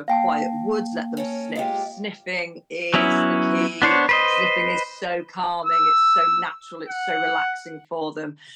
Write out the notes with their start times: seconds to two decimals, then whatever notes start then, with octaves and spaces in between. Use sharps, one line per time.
0.08 A#3 F5 G5 A5
1.17 C#4 A4 A#4
1.56 G#3 F4 G4
2.94 F#3 B3 C#4 E4
3.82 B3 D4 C5 C#5
4.09 B4 C5 D#5
5.65 E6
6.87 F#5